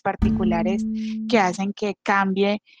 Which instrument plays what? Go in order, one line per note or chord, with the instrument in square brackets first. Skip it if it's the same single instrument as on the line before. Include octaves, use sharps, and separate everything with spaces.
[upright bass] D3 A3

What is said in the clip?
particulares que hacen que cambie